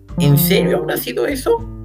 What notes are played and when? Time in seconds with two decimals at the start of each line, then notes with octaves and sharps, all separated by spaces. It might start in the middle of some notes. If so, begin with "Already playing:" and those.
0.18 F3
0.56 F3
0.62 D#3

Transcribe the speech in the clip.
¿en serio habrá sido eso?